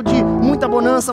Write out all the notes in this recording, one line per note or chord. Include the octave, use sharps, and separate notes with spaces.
A1 A2 E3 E4
F#4
G#4
G#4
E4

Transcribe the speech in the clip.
de muita bonança,